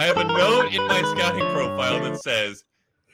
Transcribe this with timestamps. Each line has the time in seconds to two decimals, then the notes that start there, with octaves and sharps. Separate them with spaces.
0.16 G2 A4
0.29 A#4
0.41 D#3 G#3 B4
0.54 B4
0.66 G2
0.78 B4
0.90 D#3 G#3 B4
1.03 B4
1.16 G2 B4
1.40 D3 F3 A3 C#5
1.65 G2
1.90 D3 F3 A3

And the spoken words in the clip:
I have a note in my scouting profile that says